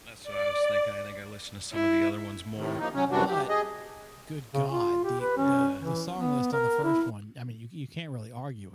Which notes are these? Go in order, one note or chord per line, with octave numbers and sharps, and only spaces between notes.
D5
E4
A2 C3 D#3
F3 A#3 D#4
F#3 C#4
F#2 C3 E3 G3 D4 F#4
G4
G#4 D#5
C#3
F4
G4
B4
C#4
E3
B3
A#4
E4